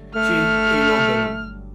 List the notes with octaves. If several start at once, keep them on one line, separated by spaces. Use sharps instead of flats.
A3 F6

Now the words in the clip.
Și îi luăm pe rând.